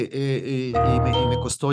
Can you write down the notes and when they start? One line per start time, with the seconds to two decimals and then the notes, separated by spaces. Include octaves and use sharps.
0.73 D#2 A#2 D#3 A#4 F5 D#6
1.13 B4 A#5 G7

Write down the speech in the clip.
eh, eh, y, me, y, me, costó